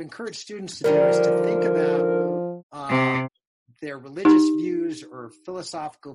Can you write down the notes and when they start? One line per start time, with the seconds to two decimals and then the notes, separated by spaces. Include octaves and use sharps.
0.84 D3 D#3 F3 G3 A#4
2.89 C3
4.25 D#4 G4